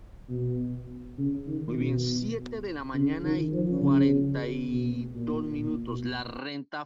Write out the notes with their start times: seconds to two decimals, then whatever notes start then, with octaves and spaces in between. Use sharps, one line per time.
0.29 B2
1.18 C#3
1.47 D#3
1.76 B2
2.94 C#3
3.23 D#3
3.52 F3
3.81 C#3
4.70 B2
5.14 A#2
5.58 A#2
5.88 B2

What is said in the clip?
Muy bien, 7 de la mañana y 42 minutos. La renta